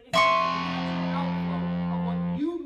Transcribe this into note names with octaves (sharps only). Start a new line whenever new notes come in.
F2 E5 G#5 C6 C#6